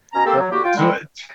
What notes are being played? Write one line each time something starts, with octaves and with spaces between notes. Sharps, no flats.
B2 C#4 A#5
A#3 C4 G4 A4
F#3
A2 D3 A#3 F#4 G4
F4 G5
D3 G3 G#3 C4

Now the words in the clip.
Ja. Äh, Zu,